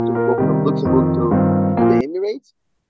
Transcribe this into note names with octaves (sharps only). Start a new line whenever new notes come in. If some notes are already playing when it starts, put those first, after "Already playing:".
Already playing: A#2 A#3
F4 A#4
C3 D#3 G3 G4
F2 D#3 C4
G2 D#3 C4 F4
A#2 F3 A#3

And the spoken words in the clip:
to go from Luxembourg to, to the Emirates.